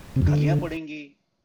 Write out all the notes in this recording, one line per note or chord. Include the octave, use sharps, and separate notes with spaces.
C3
F2
D3